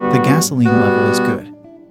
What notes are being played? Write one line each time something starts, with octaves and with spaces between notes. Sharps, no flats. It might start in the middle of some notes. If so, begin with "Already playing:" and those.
Already playing: D3 G3 B3 F#4
B2 G3 B3 F#4